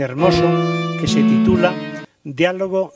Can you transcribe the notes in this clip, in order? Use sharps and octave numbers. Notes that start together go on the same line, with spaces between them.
E3 F4
D5
F#3 A3
D3 D#4